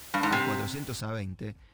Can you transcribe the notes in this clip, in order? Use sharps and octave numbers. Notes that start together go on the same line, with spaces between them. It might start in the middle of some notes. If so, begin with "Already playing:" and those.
G2
G#2
C3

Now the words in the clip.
Fa. De 400 a 20.